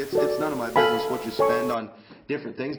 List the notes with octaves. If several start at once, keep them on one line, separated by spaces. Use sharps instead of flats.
F#4 A4 D5
A4 F5 G#5 B5
A4 C#5 G#5 C#6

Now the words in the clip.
It's, it's none of my business what you spend on different things.